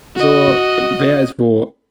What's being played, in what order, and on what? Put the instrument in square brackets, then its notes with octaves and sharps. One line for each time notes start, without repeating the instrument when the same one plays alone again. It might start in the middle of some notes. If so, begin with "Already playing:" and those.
[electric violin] F#4 D#5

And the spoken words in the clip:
So, wer ist wo?